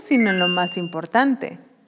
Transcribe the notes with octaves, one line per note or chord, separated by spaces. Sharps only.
C#7
C7
G6
F7